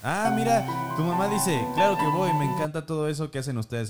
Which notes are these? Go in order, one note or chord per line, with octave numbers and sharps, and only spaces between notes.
C3 F#5
G5
E3 B5
C6
C3 A5
G5
B3
A5
D3 B5
A5
F#3